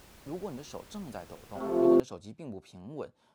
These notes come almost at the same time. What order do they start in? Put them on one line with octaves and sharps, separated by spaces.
C3 A3 F3